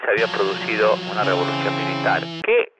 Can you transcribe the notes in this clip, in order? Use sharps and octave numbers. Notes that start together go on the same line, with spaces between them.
F3 F#3
C#3 E3 C4